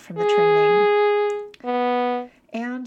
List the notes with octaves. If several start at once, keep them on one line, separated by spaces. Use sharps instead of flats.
G#4
B3